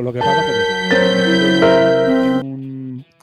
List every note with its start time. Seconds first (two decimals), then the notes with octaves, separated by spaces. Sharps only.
0.21 F#3 A#4 A5 G6 B6
0.91 C4 A#4 C#5 A6
1.25 E4
1.62 A#4 C5 E5
2.06 C4